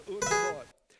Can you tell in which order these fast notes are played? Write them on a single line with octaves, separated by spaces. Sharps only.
B4 E5 G#4